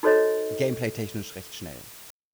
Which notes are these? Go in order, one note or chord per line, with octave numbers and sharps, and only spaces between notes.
D#4 F#4 A4 C5 C#5 D#5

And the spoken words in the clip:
gameplay-technisch recht schnell.